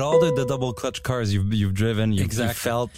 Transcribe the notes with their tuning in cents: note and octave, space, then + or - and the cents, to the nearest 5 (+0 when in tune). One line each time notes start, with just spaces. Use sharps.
B4 +10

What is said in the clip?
all the, the double clutch cars you've you've driven, you, you Exactly. felt